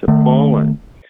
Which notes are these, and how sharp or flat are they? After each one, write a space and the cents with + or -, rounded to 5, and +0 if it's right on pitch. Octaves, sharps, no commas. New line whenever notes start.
D#3 -45 A3 +0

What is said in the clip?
have fallen.